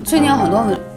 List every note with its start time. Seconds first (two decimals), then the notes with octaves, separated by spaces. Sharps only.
0.16 G#2 D#3 G#3 C#4 G5
0.40 G5